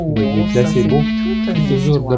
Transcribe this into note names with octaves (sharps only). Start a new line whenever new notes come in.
A3
G#3
A3
G#3
G3
F#3